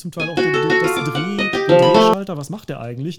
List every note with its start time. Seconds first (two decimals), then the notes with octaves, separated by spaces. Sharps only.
0.20 G#5
0.37 F#4
0.54 A4
0.70 F#4
0.84 F4
0.97 D6
1.15 F#5
1.38 D#5
1.53 G4
1.69 F3
1.82 B5
1.94 A3